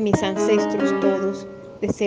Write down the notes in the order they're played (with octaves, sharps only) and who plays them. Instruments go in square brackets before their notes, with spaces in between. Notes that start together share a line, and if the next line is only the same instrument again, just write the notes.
[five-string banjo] D#4
[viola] G#3 [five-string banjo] E4
[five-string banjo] D#4
[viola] G3 [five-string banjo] C#4
[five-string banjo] C#4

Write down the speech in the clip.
mis ancestros todos, desde